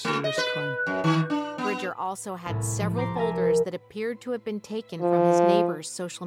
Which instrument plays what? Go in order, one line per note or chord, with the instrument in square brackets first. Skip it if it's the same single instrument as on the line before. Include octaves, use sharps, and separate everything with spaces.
[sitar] A3
D#5
B4
F#2
D#3
D4
B3
[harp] C2 A2
F3
C5 A#5 D6 C7 D7
A#4 E5 G#5 A5
[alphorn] F3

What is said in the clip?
serious crime. Bridger also had several folders that appeared to have been taken from his neighbors' social